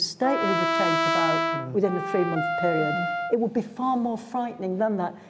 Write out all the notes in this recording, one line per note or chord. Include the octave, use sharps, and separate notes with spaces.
E4
G4
F5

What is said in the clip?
state who were changed about mm. within a three-month period, mm. it would be far more frightening than that.